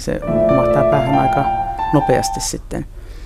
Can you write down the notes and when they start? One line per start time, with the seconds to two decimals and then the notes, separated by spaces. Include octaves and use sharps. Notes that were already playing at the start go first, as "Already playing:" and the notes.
0.22 D5
0.27 A#1 A2 F3 A3 E5
0.49 D5
0.71 E5
0.92 F5
1.07 A5
1.13 G5
1.36 G5
1.79 A5
2.00 G5